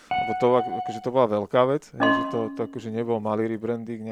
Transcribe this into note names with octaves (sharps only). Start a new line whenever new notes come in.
F#5
C#4 D#5 C6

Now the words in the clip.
lebo to, akože to bola veľká vec, hej, že to, to akože nebol malý rebranding